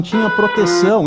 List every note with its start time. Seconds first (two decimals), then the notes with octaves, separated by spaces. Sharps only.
0.12 B4
0.58 F3